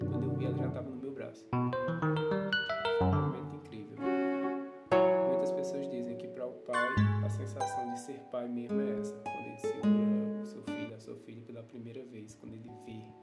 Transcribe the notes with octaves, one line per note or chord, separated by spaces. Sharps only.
G2 C3 D#3 D4 F#4
B2
C5
E3
D#3
A#4
G3
F#6
E5
A#4
F#2
D3
C#4 F#4
E3 F#3 C#5
C6 C#6 F#6 A6
G#2 G#3
B4 G5
G#3
G#5
A4
G#3
D4